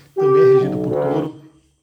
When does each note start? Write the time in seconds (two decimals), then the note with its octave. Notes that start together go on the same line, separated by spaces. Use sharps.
0.17 G4
0.60 B1
0.90 D2